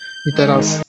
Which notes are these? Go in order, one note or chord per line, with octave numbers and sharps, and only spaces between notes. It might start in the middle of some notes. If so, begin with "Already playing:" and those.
Already playing: G6
D#3 G#3 D#4